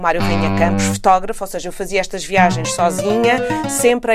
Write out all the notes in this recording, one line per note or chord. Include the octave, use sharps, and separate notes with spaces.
G2
F#3
B2
C5
F#3
D5
F4
A#3
B3
D#4
C#4
C#4